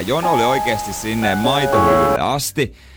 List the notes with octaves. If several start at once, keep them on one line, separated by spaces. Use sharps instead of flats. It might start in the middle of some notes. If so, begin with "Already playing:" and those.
D#5 G#5 A5
F#5
C#3
A2 G#4 C#6
C#3 E4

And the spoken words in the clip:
Jono oli oikeasti sinne maitohyllylle asti.